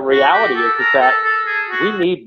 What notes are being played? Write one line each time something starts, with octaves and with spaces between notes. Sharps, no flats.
F#4
G4
A4
A#4
A4
A4
G#4
F#4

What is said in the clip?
reality is, is that we need